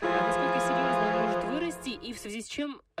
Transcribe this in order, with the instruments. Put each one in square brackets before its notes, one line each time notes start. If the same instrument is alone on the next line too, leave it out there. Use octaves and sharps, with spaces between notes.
[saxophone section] E3 F3 A3 F4 G#4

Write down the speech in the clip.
Насколько серьезно он может вырасти и в связи с чем